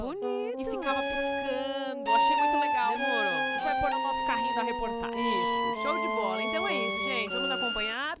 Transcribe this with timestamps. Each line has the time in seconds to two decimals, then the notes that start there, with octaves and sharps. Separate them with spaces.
0.22 B3
0.53 C4
0.84 C#4 G#5
1.15 C#4
1.46 C#4
2.07 A#5
2.37 D4 A5
2.99 C#4 G#5
3.31 C4
3.61 C4 G5
3.92 A#5
4.53 B3
4.83 A#3
5.15 B5
5.76 A3 C6
6.37 C#6
6.68 G3
6.99 G3
7.30 F#3 F6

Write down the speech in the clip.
bonito. E ficava piscando. Achei muito legal. Demorou. A gente vai pôr no nosso carrinho da reportagem. Isso, show de bola. Então é isso, gente. Vamos acompanhar.